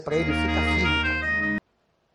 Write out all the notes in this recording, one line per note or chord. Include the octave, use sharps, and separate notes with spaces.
D#2 D#3 A#3 G#4
A#4
G#4
G#4
A#4
C5
C#3 G#3 D#4 D#5
D#5